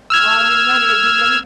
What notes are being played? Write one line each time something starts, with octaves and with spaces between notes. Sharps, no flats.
E6 F6 G#6